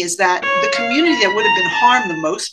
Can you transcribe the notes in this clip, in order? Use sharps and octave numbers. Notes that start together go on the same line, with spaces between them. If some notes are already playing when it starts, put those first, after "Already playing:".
C#5
F5
B5
A#5
A5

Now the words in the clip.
is that the community that would have been harmed the most